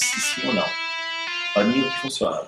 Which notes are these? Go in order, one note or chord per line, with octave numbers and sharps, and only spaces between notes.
B3
C4
D4
E4
F4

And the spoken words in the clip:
sim ou não? Para mim, o que funciona?